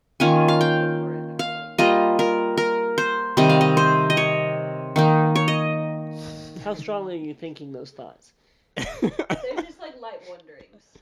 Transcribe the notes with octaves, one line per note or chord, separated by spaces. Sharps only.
D#3 A#3 C#4 F4 G#5
F5
G5
F5
G3 A#3 F4 D#5
A#4
A#4
C5
C3 D#3 G3 D#5
F5
D#5
C5
D#5
C#5
D#3 A#3 D#4
C#5
D#5